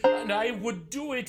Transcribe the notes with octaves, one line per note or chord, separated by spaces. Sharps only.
D4 G#4 C5 A#5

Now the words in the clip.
and I would do it